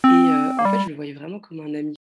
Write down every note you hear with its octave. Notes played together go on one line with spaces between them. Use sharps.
C4
A#3
G3